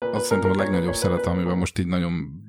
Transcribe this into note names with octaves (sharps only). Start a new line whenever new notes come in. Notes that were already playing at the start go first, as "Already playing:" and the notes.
A#2 B4
B4
A#2 A#4
A#4
A#2 C#5
B4
A#2 C#5
B4
A#2 B4
A#2